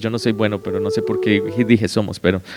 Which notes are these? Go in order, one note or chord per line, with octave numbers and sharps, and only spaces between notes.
F#4
G4
A4
F#4 A4
G4
A4
E4 B4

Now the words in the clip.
Yo no soy bueno, pero no sé por qué dije somos, pero